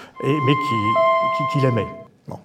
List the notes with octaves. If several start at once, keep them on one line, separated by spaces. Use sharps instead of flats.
C6
E5